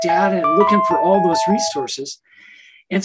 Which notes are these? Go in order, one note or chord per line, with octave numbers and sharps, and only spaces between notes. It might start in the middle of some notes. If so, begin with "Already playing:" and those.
Already playing: E5
G#5
D6
B5
C6
A5
G#5
A5
G#5
G#5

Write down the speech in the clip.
data and looking for all those resources and